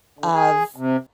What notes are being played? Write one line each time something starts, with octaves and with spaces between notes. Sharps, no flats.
D3
G#4
C3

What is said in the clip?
of